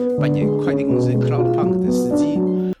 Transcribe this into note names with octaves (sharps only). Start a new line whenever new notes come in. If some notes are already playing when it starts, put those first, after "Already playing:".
Already playing: B3
D3
G#3
C#4
B2
G#3
F4
F#3
B3
D4
F#3